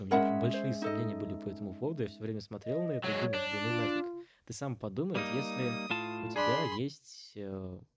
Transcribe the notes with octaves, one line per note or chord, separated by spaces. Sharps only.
G#3 C#4 A#4 E5 F#5 B5
C5
D#4 A4 D#5
D#5
F#3 G#3 C#5
D4
F4
G3 A#3 D#4 D#6
A2 F4 A5
D4 G#4 B5 C6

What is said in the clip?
у меня большие сомнения были по этому поводу. Я все время смотрел на это и думал, да ну нафиг. Ты сам подумай, вот если у тебя есть э,